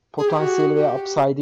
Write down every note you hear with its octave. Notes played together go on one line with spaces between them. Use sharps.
G#4
G4
F#4
G4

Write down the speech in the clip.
potansiyeli veya upside